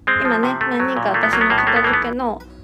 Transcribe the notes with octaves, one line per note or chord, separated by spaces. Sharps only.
G#3 C4
F3
C3
A3
F#3
A#2
A3 A#3
B3
F#3 A#3
B3
A2 A#3
B3
A3 A#3
B3
E3 A#3
B3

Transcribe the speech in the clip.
今ね何人か私の片付けの、